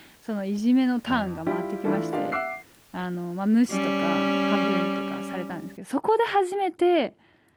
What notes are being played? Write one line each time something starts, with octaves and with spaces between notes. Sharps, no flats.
F2 F7
G3 E4 F4 G4
E3 A3 D4 E4 F4 A4
G#3 D4 F4 G4 A#4 F5
E5 F#5 D6 E6 F#6 C7
G3 C#4